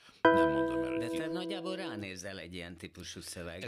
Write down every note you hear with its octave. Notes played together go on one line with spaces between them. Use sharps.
E4 B4 G6